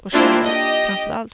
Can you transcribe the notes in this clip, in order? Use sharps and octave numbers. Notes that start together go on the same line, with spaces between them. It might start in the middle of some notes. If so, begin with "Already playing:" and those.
A#3 D4 E4 F4 G4 C5
G4 D#5